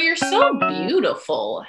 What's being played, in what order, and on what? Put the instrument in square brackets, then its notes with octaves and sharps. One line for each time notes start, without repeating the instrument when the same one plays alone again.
[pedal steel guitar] C#4 G5
F5
F#3 E5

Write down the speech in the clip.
you're so beautiful.